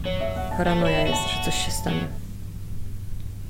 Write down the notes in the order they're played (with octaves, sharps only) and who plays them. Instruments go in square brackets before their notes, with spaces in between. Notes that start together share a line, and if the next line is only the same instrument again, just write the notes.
[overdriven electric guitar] F#3 [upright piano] C#5
[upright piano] E5
F#5
A5
[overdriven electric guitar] A3 [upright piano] A5
[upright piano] C#5
[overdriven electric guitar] E4
[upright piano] E5
[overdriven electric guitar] F#4
[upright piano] A5
[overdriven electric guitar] F#3